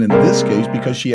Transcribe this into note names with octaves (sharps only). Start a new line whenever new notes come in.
C3 G3 G#3 A#3 A#4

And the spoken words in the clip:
in this case because she